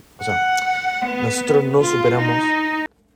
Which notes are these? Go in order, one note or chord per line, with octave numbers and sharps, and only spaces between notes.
F#5
B3
F4
D#4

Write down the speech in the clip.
o sea, nosotros no superamos